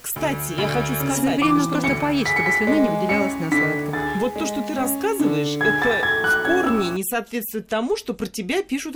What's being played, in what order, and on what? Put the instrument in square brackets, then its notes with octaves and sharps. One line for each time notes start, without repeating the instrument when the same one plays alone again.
[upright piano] D2
D2
C#3
[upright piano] E3 [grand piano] D6
[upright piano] D2 [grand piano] C#7
[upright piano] G#4 [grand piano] B6
[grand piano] C#7
B6
[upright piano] G#3
[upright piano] C#4 [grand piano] C#7
[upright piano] D3 [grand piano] B6
[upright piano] G#4 [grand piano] A6
[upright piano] G#3
C#4
D3
[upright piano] G#4 [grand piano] G#6
[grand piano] A6
[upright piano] A3 [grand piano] G#6
[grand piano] F#6
[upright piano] C#4 [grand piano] G#6
[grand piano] E6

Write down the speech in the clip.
Кстати, я хочу сказать, Своевременно просто вот поесть, чтобы слюна не выделялась на сладкое. Вот то, что ты рассказываешь, это в корне не соответствует тому, что про тебя пишут